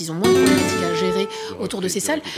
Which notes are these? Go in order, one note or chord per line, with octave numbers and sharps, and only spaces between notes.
F#4
C4
D4
A4
A4